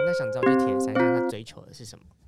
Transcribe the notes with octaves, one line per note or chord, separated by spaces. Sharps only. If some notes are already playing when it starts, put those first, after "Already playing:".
Already playing: C5
C4 G4
C4 F4 C5